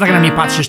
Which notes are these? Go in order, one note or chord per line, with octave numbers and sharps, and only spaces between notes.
D#3 A#3 D4
C4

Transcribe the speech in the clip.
tak na mnie patrzysz?